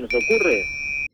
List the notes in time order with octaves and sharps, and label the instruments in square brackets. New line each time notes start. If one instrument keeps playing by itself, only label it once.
[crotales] D7
D#7
D7
D#7
D7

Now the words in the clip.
nos ocurre